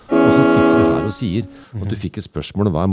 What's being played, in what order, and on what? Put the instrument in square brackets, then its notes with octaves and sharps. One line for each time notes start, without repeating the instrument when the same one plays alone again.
[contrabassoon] E2 [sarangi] C#4